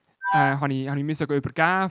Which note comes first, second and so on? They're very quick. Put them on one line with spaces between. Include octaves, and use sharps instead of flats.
G6 B5 G5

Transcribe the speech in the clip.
äh, habe ich, hab ich müssen übergeben.